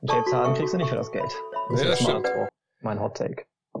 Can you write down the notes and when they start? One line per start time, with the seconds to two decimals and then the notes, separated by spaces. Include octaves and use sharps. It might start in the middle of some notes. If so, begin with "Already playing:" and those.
0.08 A4 D5 A5 C#6
0.27 F#4
0.44 A4 E5 G5 C#6
0.62 F#4
0.81 A4 E5 G5 C#6
0.98 A4
1.17 C#5 E5 B5
1.34 A4
1.52 C#5 E5 B5
1.70 F#4
1.89 B4 D5 F#5
2.06 F#4
2.24 B4 D5 F#5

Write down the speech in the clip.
James Harden kriegst du nicht für das Geld. Das nee, das stimmt. So mein Hot Take.